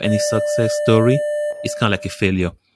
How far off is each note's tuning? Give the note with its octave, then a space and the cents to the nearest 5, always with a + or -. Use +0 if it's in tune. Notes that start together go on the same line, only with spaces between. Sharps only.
D5 +20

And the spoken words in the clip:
any success story, it's kind of like a failure.